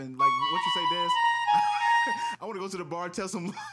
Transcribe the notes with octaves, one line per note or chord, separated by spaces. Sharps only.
C#6
B5
A#5
B5
B5
B5
A#5
G#5
A#5